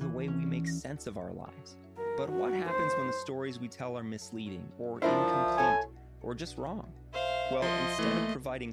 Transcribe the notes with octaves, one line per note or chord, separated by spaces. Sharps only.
E3
C#4
A#4
F#4
C5
F3 D4 E4 A#4 C5
A4 C#5 G#5
C5 E5 F5
F3 D#5 C6
E3 A3 A#3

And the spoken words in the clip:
the way we make sense of our lives. But what happens when the stories we tell are misleading, or incomplete, or just wrong? Well, instead of providing